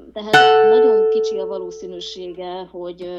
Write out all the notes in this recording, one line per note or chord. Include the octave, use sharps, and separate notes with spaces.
A4 F#5